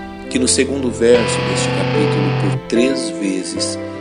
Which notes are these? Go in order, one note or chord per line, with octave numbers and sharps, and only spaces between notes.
C3 B4